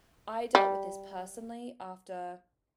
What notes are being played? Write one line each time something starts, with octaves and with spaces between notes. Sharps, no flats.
G3